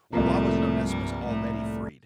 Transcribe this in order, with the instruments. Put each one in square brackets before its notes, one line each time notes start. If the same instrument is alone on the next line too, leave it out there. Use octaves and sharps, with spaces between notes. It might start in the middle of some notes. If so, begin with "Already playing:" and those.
[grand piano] C2 C3 F3 A#3 [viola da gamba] A2 A3
[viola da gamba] G2 G3
A2 A3